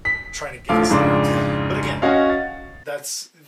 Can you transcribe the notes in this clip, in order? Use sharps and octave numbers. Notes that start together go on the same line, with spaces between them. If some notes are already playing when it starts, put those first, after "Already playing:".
B6
A1 D2 F3 A4 F5 D6
F2 G#2 C#3 D4 C6 D6
C#4 F#4 C#5 D#5 F5
A6